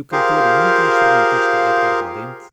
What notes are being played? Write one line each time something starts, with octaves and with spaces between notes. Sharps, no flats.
F4 G4 G#4 A#4 C5 F5